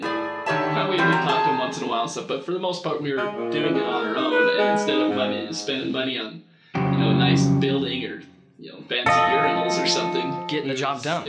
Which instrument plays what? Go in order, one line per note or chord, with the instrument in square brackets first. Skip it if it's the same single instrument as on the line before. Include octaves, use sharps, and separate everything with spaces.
[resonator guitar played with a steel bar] A2 G#4 D5
D3 D#3 G4 C#5 E5 A5
E3 F#3 G3 A3 C4 G4
C4 F#4 A#5
G#4 A5
[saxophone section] G#3
A#2
E3
G#3
A#4
D#4
B4
G#3
D#4
G#2
[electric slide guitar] F2 C#3 F#3 G4
[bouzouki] F3 [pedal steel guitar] A4 D#5